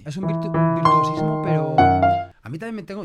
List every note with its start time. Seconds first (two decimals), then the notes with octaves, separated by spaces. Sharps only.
0.23 E3
0.54 E3
0.85 D#3 C6
1.17 D#3
1.47 D#3
1.78 F#2 F#5
2.02 F5